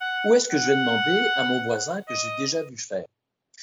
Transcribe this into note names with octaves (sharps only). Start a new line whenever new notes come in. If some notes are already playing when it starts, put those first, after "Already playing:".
Already playing: F#5
F#5
D#5